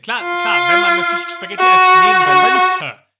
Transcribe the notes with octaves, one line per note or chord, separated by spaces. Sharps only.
F4
F#4
F#4